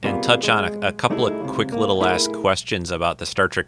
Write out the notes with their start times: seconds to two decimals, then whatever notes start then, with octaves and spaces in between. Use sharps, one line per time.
0.04 C3 G3 A#3 B3 F4 G#4
0.43 G#3 G#4
1.10 G3 A3 D#4 E4 G#4
1.40 C#2 C3
1.72 A#3
2.00 A3 E4 G#4 A#4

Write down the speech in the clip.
and touch on a, a couple of quick little last questions about the Star Trek